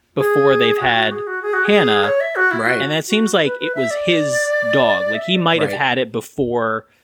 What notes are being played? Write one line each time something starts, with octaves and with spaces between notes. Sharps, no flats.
G#4
F#4
F#4
G#4
F#4
G#4
F#4
G#4
C#5
E5
F#4
E4
F#4
F#4
B4
B4
E5
D5
E5
D5
D5
D5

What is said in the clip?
before they've had hannah. Right. and that seems like it was his dog. Like he might have had it before